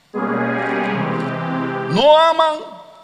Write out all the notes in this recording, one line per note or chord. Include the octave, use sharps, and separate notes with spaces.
B2 G3 G#3 A#3 C#4 G#4
G4
C3 E3 G#3 C4
G4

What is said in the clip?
No aman